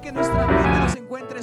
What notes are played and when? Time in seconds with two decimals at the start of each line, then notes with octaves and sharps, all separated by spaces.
0.16 C3 E4 A#4
0.32 C2 F2 A#2
0.48 F#2 F#3 G3
0.64 D2 F3 G#5